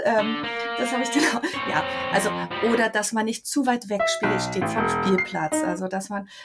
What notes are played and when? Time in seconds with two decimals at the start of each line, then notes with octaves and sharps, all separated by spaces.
0.19 D3
0.44 A#3
1.54 C4 C#5
2.11 F2
2.51 F3 G3
3.99 E5
4.23 B1
4.61 A1
4.78 E1
5.18 C7
5.52 D#4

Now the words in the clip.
Ähm, das habe ich dann auch, ja, also oder dass man nicht zu weit weg steht vom Spielplatz, also dass man